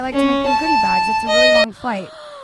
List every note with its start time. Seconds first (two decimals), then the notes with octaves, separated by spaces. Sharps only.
0.13 C#4
0.47 A5
1.27 D#5